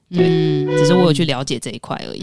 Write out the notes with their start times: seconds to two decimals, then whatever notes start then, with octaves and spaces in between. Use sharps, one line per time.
0.18 F#4
0.68 B4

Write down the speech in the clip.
对，只是我有去了解这一块而已。